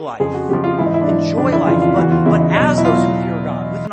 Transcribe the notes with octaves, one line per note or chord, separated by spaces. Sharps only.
F2 C#3 F3 G#4
F#4
F2 C#3 F3 G4
F4
G#2 E3 E4
D#4
E4
D4
G#2 E3 D#4
F2 C#3 E3 D4
E4
F2 C#3 E3 F4
F4
E2 C#3 E3 F#4
F4
E2 C#3 E3 E4
D#4
E2 B2 F#3 D#4
E4
B2 F#3 F4